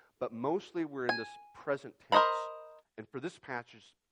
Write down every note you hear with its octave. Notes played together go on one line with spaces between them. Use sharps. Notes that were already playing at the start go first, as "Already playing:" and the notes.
G#5
A#4 C5 D#5 A#5 B5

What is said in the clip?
But mostly we're in this present tense. And for this passage